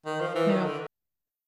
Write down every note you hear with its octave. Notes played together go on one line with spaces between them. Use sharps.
D#3
F3
E3
D#3
D3